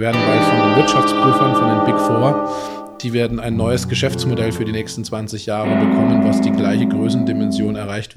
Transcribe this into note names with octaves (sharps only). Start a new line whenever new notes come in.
G#2 E3 D4 G4 D#5
F#2 B2
F2
G#2 F#3 A3 C4 E5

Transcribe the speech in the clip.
werden bald von den Wirtschaftsprüfern, von den Big Four, die werden ein neues Geschäftsmodell für die nächsten 20 Jahre bekommen, was die gleiche Größendimension erreicht